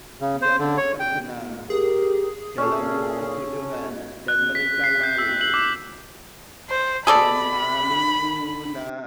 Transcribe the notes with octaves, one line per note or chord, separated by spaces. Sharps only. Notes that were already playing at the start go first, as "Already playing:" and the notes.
C#3
C5
D3
C#5
G5
G4 G#4 A#4
A#2 C#4 A4
F#6
B6
C7
G6
E6
F#7
D6
C5
G#4 A4 D5 B5